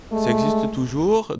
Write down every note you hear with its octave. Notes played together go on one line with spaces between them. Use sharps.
G#3 A3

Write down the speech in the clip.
Ça existe toujours.